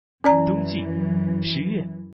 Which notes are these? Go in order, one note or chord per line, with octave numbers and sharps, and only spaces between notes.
F#2 E3 C#4 D5 A#5